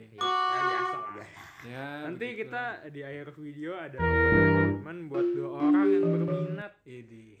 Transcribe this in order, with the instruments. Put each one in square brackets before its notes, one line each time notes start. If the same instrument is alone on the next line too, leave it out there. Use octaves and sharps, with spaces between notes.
[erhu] F#4 [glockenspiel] D6
[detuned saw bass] E2 [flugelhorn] A#4
[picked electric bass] G2 [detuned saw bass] E3
[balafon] F4
D4
G4
E3
D#3